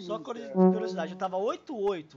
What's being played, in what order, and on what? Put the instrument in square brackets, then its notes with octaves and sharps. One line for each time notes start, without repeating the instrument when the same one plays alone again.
[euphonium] F#3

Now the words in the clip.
Só é. curiosidade, eu tava 8-8.